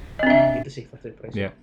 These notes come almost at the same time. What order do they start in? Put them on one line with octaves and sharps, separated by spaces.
D#5 C4 D4 E5